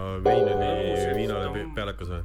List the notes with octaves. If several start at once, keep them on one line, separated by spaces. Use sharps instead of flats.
G4 G#4 B4 C5 D5 F#5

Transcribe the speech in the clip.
vein oli Õlusid, viinale pealekas või?